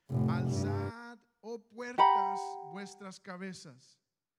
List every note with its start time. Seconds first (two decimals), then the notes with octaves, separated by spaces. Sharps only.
0.10 F1 A2
0.48 G2
1.98 G4 F#5 A#5 B5